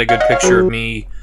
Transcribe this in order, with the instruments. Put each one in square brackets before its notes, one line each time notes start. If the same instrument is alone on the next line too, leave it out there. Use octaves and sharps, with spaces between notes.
[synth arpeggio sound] C#5 F5
D#5 F#5
C#5 F5
[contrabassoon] F#3 [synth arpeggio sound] G#4 B4